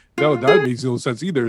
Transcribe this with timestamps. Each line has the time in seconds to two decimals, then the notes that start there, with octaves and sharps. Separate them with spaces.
0.18 F4
0.47 G#4